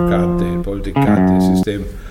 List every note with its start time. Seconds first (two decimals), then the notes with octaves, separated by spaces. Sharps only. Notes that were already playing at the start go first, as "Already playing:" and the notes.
Already playing: F3
0.96 C#3
1.07 G#2
1.17 F#2